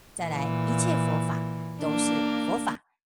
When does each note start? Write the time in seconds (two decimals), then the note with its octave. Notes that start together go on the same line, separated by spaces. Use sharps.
0.22 A#2 E3
1.81 A#3 D4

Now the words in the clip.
再来，一切佛法都是佛法，